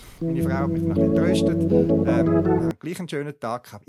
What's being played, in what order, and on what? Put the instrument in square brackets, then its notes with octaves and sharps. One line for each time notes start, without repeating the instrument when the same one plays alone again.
[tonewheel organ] E3
F#2
E3
F#2
E3 A3 C#4
F#2
E3
F#2
E3 G#3 B3
F#2 A3 C#4
E3 C#4 E4
F#2 E4 G#4
E3 F#4 A4